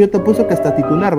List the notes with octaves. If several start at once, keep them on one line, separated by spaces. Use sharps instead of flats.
G2 G3 B3 C#5
D#5
E5
G5
C#3 G3 B3 D#6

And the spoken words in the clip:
yo te apuesto que hasta titular